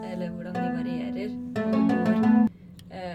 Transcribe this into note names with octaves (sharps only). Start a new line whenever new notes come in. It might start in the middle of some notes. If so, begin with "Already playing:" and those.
Already playing: A3
B3
A3
C#4
B3
A3
B3